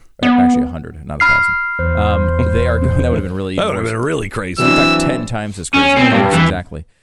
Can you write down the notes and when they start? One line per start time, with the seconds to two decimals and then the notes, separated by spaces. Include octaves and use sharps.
0.23 B3
1.20 B5 F6 C7
1.79 E2 C5
4.58 E3 F#3 C4 D4 E6
5.74 C#4
5.97 C4
6.12 G2
6.33 E3